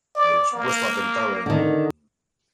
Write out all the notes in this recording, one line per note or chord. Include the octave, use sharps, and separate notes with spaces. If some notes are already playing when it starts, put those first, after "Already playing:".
D5
A#3
D3 D#3